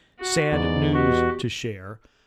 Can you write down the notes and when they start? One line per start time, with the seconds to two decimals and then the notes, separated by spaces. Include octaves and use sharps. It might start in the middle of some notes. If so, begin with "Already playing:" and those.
0.19 F#4
0.52 E2 G#2 D5
0.94 B2 F#4 G4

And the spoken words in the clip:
sad news to share